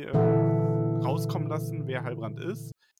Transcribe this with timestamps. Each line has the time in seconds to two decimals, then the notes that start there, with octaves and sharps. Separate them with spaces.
0.13 A#2 D3 E3 A4 E5 F#5